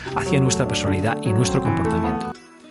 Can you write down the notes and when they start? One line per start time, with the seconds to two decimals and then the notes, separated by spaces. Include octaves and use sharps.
0.06 C3
0.25 F#3
0.45 A3
0.66 D4
0.85 D3
1.05 A3
1.25 F#3
1.45 C4
1.65 E3
1.84 A3
2.04 B3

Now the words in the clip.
hacia nuestra personalidad y nuestro comportamiento.